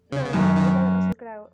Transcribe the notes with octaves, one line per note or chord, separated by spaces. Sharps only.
C#3
C#3
F#2 D#3
D#3